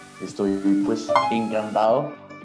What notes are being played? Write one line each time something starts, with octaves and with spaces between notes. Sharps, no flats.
D5
C6
G#5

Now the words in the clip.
Estoy pues encantado